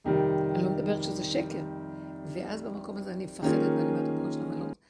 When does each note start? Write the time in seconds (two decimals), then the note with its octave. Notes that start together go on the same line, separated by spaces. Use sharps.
0.04 F2 C3 D#3 G3
3.42 D#3 A#3 C#4 F4 G#4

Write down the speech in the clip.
אני לא מדברת שזה שקר. ואז במקום הזה אני מפחדת ואני אומרת, ריבונו שלמה, לא,